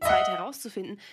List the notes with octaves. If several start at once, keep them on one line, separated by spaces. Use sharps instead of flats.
D#5 E5 F#5